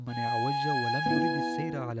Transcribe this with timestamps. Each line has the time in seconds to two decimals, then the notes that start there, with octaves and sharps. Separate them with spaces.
0.13 G#5
1.06 B3 E4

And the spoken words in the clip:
من اعوج ولم يرد السير على